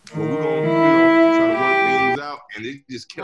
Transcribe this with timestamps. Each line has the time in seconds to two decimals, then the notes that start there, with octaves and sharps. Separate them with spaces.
0.12 D#3
0.66 E4
1.52 G4